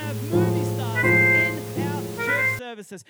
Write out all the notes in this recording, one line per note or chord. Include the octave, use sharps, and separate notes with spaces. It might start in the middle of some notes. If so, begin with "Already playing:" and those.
Already playing: A2 G#3
A2 F3 G#3
B4
A2 F3 G#3 C5
A2 F3 G#3
A#4
B4
C5